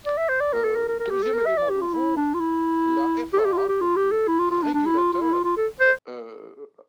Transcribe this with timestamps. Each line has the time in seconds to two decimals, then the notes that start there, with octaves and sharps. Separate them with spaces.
0.06 D5
0.18 E5
0.29 C5
0.41 D5
0.53 A#4
0.64 A4
0.76 A#4
0.88 A#4
1.00 A#4
1.11 G4
1.23 A4
1.34 A#4
1.46 E5
1.58 D5
1.70 G4
1.81 F4
1.93 E4
2.17 D4
2.34 F4
2.40 E4
3.33 G4
3.39 A4
3.45 G4
3.52 F4
3.58 G4
3.69 G4
3.81 F4
3.96 G4
4.12 A4
4.28 E4
4.39 F4
4.51 F4
4.63 D4
4.74 D4
4.86 E4
4.98 F4
5.13 F4
5.21 E4
5.33 F4
5.44 F4
5.57 A4
5.80 C5